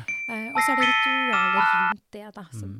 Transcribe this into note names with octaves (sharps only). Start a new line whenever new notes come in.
D7
A5 E6 A#6 C7
E6 A6 B6 C#7 D#7 G7
D6 E6 F6 A6 E7
A5 B5 F6 F#6